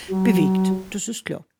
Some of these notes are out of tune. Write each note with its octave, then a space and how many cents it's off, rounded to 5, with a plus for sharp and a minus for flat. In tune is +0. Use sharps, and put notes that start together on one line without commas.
F#3 +35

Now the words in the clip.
bewegt. Das ist klar.